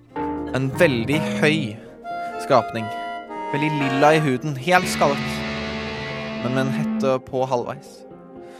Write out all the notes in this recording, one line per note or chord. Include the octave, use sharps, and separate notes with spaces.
D#2 D4 G#4 A#4 A5
C#2 G2 D#3 A#5
B2 G#3 B4 D#5 A#5
F5
A4 F5 A5
F5 D#6
F5 B5
D#4 G#4
A#3 F#4 D#5 G#5 F6 G6
A3 F#4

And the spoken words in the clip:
En veldig høy skapning. Veldig lilla i huden, helt skallet, men med en hette på halvveis.